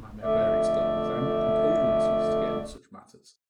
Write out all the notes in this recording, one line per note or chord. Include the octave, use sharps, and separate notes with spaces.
F2 D3 A3 D5 E5